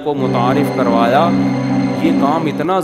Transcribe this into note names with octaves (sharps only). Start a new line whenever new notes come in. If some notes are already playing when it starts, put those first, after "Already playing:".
C3 G3 B3 C#4 C7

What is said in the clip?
کو متعارف کروایا یہ کام اتنا